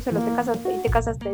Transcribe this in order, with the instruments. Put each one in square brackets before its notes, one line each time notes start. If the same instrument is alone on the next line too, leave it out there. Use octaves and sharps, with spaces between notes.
[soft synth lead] E3 [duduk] A#3
[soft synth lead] F#4